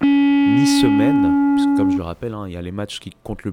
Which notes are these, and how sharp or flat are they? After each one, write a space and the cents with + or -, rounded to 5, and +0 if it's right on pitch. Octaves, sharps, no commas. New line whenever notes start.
C#4 +30